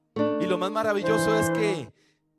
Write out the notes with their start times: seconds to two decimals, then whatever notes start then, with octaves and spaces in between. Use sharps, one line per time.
0.16 A3 D4
1.02 E3 C5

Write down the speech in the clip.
Y lo más maravilloso es que